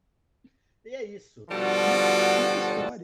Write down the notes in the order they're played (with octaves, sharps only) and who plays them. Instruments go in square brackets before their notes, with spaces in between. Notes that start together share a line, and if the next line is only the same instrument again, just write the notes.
[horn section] B2 D3 F3 G3 F#4 A4